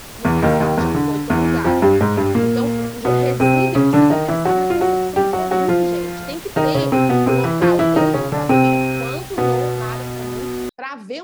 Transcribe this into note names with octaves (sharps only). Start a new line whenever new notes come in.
E2 E3
D#2 D#3
D#2 D#3
E2 E3
D3
E2 E3
F2 F3
G2 G3
G#2 G#3
G2 G3
A#2 A#3
B2 B3
C3 C4
C#3 C#4
D3 D4
D#3 D#4
E3 E4
F#3 F#4
F4
F#3 F#4
G3 G4
F#3 F#4
F#3 F#4
F3 F4
D#3 D#4
C#3 C#4
C3 C4
B2 B3
C3 C4
E3 E4
F3 F4
E3 E4
D#3 D#4
C#3 C#4
D3 D4
C3 C4
B2 B3